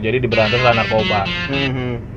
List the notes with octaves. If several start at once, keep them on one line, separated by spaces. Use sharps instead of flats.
G#3
A3
G#3
G3
F#3
F3
E3